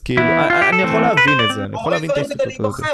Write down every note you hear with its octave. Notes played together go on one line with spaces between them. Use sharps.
E3 B3 E4
F4
G4
A4
E3 A3 C4
B4
C5
D5
C4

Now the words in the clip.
כאילו, אני יכול להבין את זה, אני יכול להבין את הסיפור הזה.